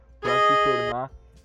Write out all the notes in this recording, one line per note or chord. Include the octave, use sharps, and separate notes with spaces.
G#4 D#5